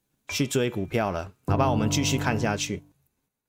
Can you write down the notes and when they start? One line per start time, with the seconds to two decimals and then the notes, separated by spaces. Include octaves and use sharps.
0.29 D7
1.48 G1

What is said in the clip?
去追股票了，好吧？我们继续看下去。